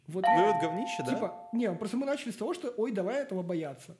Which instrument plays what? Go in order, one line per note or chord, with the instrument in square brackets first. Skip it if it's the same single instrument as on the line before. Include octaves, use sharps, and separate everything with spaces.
[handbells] F5 A5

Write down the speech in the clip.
Вот реально. Вывод говнище, да? Типа, не, просто мы начали с того, что, ой, давай этого бояться.